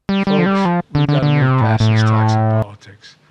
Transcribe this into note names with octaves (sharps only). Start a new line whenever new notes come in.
G3
G3
F3
G3
F3
D3
D3
D3
C3
A2
A2